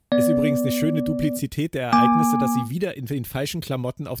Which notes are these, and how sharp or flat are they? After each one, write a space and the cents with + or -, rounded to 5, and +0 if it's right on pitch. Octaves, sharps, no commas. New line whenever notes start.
B3 -5 D5 -15
A#3 +20 G#5 -15 D6 +10